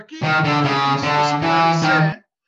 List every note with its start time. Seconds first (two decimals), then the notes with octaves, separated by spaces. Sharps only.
0.24 D#3
0.44 D3
0.64 C#3
1.02 D3
1.42 E3
1.82 D#3